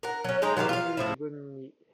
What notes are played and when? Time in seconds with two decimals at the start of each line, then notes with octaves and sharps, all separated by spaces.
0.03 A#4 F#5
0.24 F#3 C#4
0.42 G#3 D#4 G5 A#5
0.57 F#3 F4 G4 F5
0.69 F4 F5
0.97 A2 F3 E4